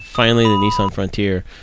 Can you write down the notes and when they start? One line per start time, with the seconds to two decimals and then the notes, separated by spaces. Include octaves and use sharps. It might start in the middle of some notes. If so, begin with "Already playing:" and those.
Already playing: E7
0.15 D#6
0.45 B5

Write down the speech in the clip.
Finally, the Nissan Frontier,